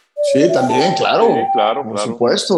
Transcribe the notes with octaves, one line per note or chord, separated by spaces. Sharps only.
D5
C#5
D5
E5
G5
A5
G5